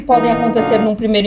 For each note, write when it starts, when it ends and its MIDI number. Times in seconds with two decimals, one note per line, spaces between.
0.11 0.49 52
0.11 0.49 58
0.11 0.49 59
0.11 0.49 63
0.55 0.82 42
0.55 0.82 46
0.55 0.82 50
0.55 0.82 63
0.55 0.82 77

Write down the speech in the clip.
podem acontecer num primeiro